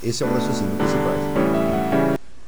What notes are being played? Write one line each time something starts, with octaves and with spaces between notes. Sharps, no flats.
B2 A3 D4 B4
E2 D3 G3 D4
A2 E3 G3 C#4 C#5
E5
F#5
C#3 E3 G3 C#4 E5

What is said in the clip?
Esse é o raciocínio que se faz. Né?